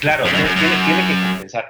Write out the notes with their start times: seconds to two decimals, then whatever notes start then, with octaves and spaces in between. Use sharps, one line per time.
0.25 F2
0.33 F#2
0.45 F#2
0.56 F#2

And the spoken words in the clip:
Claro, tiene, tiene, que compensar.